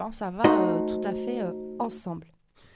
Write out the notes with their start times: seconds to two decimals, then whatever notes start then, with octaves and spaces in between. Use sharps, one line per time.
0.44 A3 D#4 F#4 C5 D#5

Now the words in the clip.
Hein. ça va euh, tout à fait ensemble.